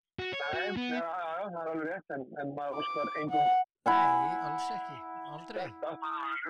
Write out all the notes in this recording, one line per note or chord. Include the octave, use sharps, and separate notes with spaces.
F#4
C#5
F#4
B3
D6
F#5
E4 F#5 G#5